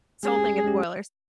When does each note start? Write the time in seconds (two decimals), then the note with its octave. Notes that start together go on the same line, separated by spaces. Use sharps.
0.23 G#3 C#4 G4 G#4
0.64 G#3 C#4 G4